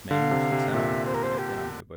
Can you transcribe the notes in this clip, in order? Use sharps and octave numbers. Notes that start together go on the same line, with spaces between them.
D3 F5
C3
C3
A#2 E5
C5
A#4
C5
G4